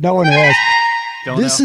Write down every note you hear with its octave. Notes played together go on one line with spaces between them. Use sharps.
G5
G#5
C6
B5
A#5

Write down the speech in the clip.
No one has. Don't this know.